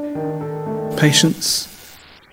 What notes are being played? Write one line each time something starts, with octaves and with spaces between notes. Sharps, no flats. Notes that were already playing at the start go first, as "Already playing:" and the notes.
Already playing: D4
D#3
A4
A3
D#3